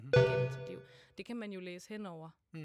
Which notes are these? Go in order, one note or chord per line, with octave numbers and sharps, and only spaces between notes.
C3 B4